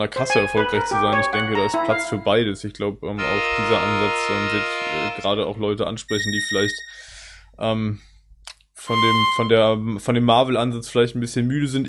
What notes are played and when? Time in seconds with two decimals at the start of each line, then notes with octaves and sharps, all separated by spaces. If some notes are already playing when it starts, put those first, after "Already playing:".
0.16 C5
0.30 G#5
0.57 B4
0.75 A#4
0.91 G4
1.13 C#5
1.33 F#5
1.55 A#5
1.74 E4
1.90 F5
3.18 F4 A#4 D#5 E6
6.08 A#6
8.91 C6